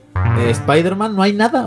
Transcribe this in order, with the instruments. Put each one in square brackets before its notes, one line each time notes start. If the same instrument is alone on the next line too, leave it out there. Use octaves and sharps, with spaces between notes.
[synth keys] F#2
A#2
G#2
D3